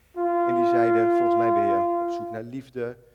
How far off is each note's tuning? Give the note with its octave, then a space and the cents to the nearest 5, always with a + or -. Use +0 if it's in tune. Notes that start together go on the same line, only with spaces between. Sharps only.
F4 -20